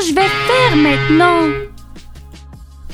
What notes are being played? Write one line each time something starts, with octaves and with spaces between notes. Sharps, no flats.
G#4 F5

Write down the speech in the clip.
je vais faire maintenant?